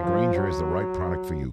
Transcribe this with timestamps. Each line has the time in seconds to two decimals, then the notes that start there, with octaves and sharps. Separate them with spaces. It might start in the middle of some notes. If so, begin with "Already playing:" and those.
Already playing: F3
0.35 F#3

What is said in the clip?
Grainger is the right product for you.